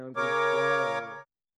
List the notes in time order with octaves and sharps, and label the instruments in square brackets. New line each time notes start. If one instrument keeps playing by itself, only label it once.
[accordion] C#3 A#4 C#5 D6